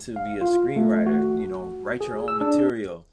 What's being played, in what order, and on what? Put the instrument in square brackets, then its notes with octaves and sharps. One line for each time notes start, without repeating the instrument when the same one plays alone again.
[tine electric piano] F5
F4
A3
F#4
G#4
E6
D4